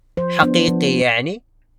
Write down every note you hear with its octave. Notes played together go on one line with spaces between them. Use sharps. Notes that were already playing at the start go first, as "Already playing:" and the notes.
F3 C5
B3 D4
F3